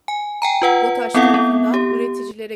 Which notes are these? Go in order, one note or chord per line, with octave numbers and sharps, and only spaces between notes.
G#5
G5 G#5 A#5
F4 B4 F#5
B3 C4 E4 A4 F5 F#5
B3
G4